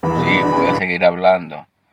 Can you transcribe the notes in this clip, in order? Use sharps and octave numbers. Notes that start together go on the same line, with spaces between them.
E2 E3 B5
B2 B3
D3 D4
D3 D4
C#3 C#4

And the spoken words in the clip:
Sí, voy a seguir hablando